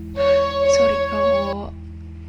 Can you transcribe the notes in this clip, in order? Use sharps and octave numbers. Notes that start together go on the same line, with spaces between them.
C#5
C#5
C#5